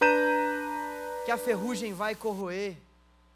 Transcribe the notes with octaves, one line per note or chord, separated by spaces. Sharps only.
D4 B4 A#5 G6 D#7 E7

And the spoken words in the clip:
que a ferrugem vai corroer,